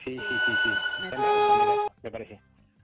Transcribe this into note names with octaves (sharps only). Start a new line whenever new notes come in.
F#6
G#4